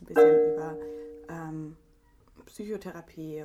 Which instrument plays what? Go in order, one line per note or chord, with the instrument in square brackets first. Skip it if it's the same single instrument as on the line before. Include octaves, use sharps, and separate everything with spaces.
[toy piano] D4 A#4 D5 F#5 E6